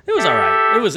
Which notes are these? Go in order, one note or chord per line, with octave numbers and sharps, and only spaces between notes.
G4 A4 E5